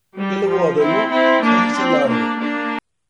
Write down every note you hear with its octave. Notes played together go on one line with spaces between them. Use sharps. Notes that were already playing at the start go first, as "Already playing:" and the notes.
G3
F3
C4 E4
C4 E4
A#3 D4
C4
A#3 D4
A#3 D4